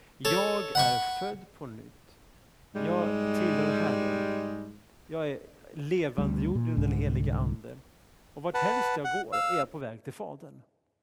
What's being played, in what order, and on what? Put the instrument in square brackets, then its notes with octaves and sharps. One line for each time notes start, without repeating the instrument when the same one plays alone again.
[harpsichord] A4 C#5
F#5 B5 C#6
[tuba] G#2 [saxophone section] G3 G#3
[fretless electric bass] D2 G3
A#2
C2 G#2 D3
[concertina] B4 F#5 A5
F#5
F5 E6